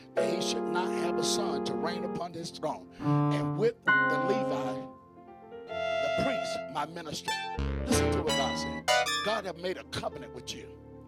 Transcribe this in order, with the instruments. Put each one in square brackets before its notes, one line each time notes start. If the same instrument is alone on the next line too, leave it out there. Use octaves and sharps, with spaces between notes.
[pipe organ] G3 A#3 G#4 [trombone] F4 [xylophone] B4 C#5 E5
[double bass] D3
[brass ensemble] C#3 G#3 C4 [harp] C6 F#6 A#6
[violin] E5 F5
[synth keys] G5 A5
C#2
E2 A#2 D3 C4
D#2 C#4 B5 B6
B4 D5 D#5 F5 F#5
D6 D#6 G#6 A6